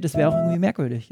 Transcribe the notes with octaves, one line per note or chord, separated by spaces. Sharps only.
B2 G#3 E5
E5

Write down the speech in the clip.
Das wäre auch irgendwie merkwürdig.